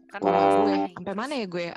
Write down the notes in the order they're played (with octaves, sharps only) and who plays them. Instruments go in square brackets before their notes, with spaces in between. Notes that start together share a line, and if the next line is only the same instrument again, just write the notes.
[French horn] G2